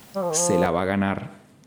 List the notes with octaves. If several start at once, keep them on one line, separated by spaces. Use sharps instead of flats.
G3
F3
D#3
F3